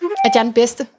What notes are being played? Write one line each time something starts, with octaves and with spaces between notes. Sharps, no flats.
F4
G#4
G5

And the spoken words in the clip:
At jeg er den bedste.